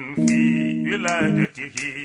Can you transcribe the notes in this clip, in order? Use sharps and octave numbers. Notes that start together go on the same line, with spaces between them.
E3 A#3 D#4
D#3 G#3 D#4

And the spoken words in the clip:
في ولادته